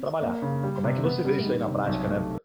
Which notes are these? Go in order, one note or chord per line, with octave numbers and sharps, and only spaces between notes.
A#3
C#3
G3
C3
B3
G3
D#3
C3
B1
A3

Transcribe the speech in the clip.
trabalhar. Como é que você vê Sim. isso aí na prática, né?